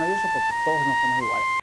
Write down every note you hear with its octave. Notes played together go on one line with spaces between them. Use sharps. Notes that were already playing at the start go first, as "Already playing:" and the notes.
Already playing: A5
A#5
C6